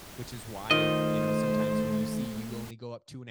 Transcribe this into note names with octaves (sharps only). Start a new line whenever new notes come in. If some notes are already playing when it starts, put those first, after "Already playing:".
D#3 A3 F4 C5 D#5